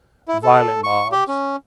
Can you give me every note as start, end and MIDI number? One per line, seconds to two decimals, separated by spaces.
0.28 0.38 64
0.43 0.81 69
0.84 1.08 85
1.12 1.24 67
1.28 1.56 61